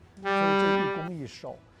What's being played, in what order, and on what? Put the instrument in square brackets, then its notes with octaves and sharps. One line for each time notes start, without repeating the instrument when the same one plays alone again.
[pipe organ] G3